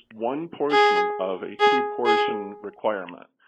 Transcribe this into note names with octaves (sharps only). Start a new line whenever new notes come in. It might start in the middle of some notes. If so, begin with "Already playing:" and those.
G#4
G#4
G#4